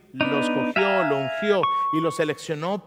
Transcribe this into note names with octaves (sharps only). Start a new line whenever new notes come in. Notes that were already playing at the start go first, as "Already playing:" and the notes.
B3 D4 D#4
E5 F5 G#5 A#5
C#6